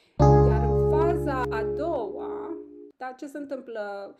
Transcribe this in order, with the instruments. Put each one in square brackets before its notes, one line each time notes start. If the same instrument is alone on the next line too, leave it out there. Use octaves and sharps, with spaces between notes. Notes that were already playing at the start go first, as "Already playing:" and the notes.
[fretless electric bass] C#2 [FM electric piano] D4 F4 G#4